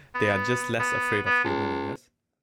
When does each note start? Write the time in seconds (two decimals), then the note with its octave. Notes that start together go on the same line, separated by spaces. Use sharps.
0.15 B3
0.80 B3
1.26 B3
1.45 C#2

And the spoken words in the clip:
they are just less afraid of human, I guess.